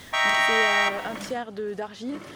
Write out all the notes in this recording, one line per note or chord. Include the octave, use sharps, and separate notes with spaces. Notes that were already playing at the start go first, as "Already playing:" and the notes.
D#5 E5 G5 A#5 C#6